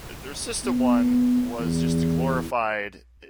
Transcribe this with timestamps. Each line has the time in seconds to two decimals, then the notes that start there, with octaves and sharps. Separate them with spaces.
0.65 B3
1.59 E2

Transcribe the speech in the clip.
their System 1 was just a glorified